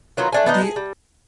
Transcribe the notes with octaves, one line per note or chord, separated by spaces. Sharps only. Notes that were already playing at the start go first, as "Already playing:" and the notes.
D#3 F#3 B3 F4
A3 D4 G#5
B3 D4 D#4
G#4
G3